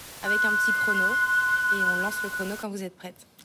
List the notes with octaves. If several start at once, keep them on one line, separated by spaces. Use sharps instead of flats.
C6 F#6